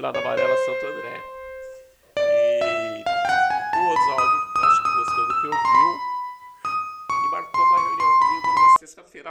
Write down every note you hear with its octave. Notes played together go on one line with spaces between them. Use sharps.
C#5
C5
D5
E5
F5
G5
F#5
G#5
A5
B5
D#6
D#6
E6
D#6
D#6
E6
A#5
C6
B5
D#6
C#6
C6
C#6
C6
B5
B5
C6